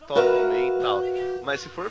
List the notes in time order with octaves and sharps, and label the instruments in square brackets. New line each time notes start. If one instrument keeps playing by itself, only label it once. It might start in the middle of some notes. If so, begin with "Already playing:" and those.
[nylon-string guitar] F#4 A#4 B4 E5 F5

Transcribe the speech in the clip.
tocam bem e tal. Mas se for